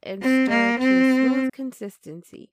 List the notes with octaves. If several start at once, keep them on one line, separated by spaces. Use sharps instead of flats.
C4
A#3
C4